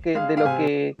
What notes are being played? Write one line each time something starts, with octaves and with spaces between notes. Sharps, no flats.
G#3 F5
F5
C3 G#5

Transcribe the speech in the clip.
que de lo que